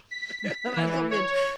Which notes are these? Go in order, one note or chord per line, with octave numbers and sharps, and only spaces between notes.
B6
E3
C#5